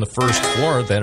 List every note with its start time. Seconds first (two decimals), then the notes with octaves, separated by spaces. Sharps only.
0.21 C4
0.28 F3
0.36 E4
0.43 G#4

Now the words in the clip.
the first floor that